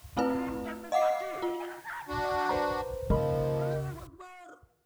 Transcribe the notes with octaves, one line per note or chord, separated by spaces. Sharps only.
A3 C4 E4 F4 B4
D#5 F5 F#5 D6 C7
F4
D4 F#4
B4 C5 A#5
D#2 C#3 F3 A#4 D#5 B5